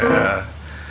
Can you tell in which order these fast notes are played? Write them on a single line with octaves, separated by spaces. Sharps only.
A#3 C4 E3